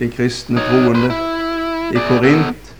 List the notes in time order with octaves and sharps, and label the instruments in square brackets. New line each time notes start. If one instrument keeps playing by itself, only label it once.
[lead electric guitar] D#4 C#5
B4 C6
E4
G#4 D5
B3 A4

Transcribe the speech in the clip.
de kristne troende i Korint.